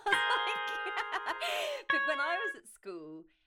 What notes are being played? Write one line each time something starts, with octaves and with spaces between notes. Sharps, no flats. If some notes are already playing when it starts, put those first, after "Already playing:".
G#4 A#4 C5
C#5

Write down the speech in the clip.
was like, "Yeah." But when I was at school,